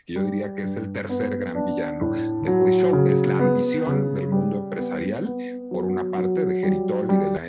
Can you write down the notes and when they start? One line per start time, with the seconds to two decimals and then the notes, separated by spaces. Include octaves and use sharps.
0.16 G3
0.63 G2
1.09 B3
1.55 D4
2.01 A2
2.47 F#3
2.93 C#3
3.39 B3
3.87 C#3
4.32 G3
4.78 B3
5.25 B3
5.71 F#3
6.18 F#3
6.63 G3
7.09 G3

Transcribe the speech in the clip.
y que yo diría que es el tercer gran villano de Quiz. Es la ambición del mundo empresarial, por una parte, de Geritol y de la